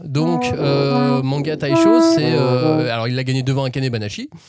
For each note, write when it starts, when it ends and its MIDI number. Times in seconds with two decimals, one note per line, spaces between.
0.18 0.51 59
0.56 0.81 32
0.90 1.15 59
1.31 1.59 31
1.70 2.16 64
2.20 2.54 47
2.60 2.82 51